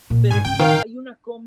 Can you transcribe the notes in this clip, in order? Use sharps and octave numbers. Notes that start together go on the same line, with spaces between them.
A#2
G#2 G#5
C#3 G5
D#3 F5